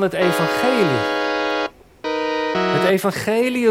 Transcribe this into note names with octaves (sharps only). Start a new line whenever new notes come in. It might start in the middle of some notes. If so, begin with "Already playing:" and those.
D#4 G#4 B4 C#5 F5
D#4 A#4 B4
F#3 E4 F#4 A#4 D#5 E5